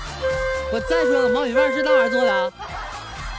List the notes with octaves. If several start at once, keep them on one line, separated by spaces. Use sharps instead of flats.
C5
B4
C5
C5
C5